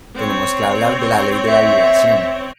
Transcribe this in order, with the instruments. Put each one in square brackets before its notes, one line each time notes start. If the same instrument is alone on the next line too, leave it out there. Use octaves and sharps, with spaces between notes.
[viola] C4 C#5
[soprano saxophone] E5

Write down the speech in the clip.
tenemos que hablar de la ley de la vibración.